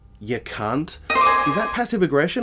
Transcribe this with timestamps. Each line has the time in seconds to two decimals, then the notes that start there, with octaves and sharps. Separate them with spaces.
1.10 D#5
1.15 C5
1.21 D6
1.26 G#5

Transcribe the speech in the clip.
You cunt. Is that passive aggression?